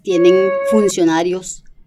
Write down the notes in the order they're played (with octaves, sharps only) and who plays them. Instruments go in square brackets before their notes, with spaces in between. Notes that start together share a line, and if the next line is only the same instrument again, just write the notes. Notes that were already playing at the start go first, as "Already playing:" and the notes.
[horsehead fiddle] C#5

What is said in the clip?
tienen funcionarios